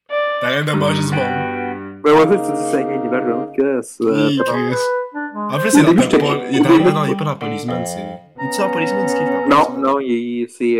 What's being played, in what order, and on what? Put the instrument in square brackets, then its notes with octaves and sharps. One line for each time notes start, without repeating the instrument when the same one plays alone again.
[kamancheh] D5
[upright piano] G2 [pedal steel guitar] D#4
[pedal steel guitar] B3 F#4 G5
[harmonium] C#3 A#3 D#4
[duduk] C5
G#4
B4
D4
G#3
C5
[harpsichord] B1
B2
F#5
G3
D3
F2
[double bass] B3 C#4 [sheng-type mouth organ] A#5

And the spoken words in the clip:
T'arrêtes de manger du monde. Mais moi, ça, tu dis, c'est un cannibale, j'ai un autre cas. c'est, En plus, c'est Au dans j'étais- pol- il est dans- Ah non, il est pas dans Policeman, c'est. Il est-tu dans Policeman? C'est qui qui est dans Non, Policeman? non, il, il- c'est.